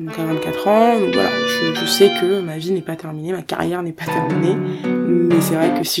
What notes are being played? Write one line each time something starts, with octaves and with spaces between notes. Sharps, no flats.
A3
D#4 F#4 B4
A#2 D3 D5
F#3 G3 G5
F4
C2 D#3 B4 C5 A5
D3 F3 F#3 G#3
F#3 B3
D3 F#3 G#3 G#4 C#5 D5
B3 D4 G4 A4 C5 F5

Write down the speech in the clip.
donc à 24 ans. Donc voilà, je, sais que ma vie n'est pas terminée, ma carrière n'est pas terminée, mais c'est vrai que si